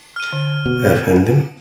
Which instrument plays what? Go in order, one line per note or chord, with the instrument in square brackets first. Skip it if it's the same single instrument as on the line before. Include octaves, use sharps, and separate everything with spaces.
[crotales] F6 D#7
[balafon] D3
[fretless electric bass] B2
[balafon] B4 C#5